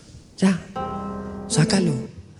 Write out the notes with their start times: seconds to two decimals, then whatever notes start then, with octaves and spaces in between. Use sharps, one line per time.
0.76 E1 C2 C4
1.51 B1 A3 B3 A4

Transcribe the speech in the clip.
ya, sácalo